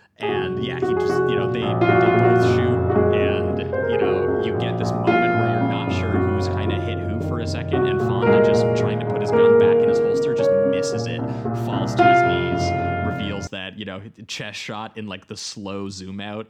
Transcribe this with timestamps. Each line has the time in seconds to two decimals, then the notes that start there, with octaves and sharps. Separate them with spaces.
0.23 G#4
0.28 F1 F#4
0.56 C3
0.82 F1 F#4
0.97 G#4
1.09 F1 F#4
1.35 A#2
1.62 A#1
1.81 F4
1.89 A#1 F#4
2.06 F4
2.15 A#2
2.24 F#4
2.41 F#1
2.69 F2
2.90 F#4
2.95 C#3 G#3 G#4
3.21 F#1
3.48 C3
3.73 C3 C5
3.82 A#4
3.92 G#4
4.01 C#2 F#4
4.28 C#2
4.54 A#1
4.81 A#1
5.07 A#2 F4
5.34 A#1
5.61 C#3
5.87 F#2
6.14 F#2 F#4
6.40 F#1
6.67 D#3 F4
6.94 F2
7.20 D#3
7.47 F1
7.73 C2 F#4
8.00 A#2
8.22 A#4
8.26 A#2 G#3 G#4
8.53 A#2
8.79 G#1
9.07 G#2
9.28 G#4
9.32 G#1 A#3 A#4
9.59 G#1
9.86 C#2
10.13 C#3
10.38 C#3 C#4 C#5
10.65 C#3
10.92 A#2
11.19 C2
11.45 A#2
11.72 C2
11.99 C3 F4 F5
12.25 F2
12.51 F#1
12.78 F2
13.05 F1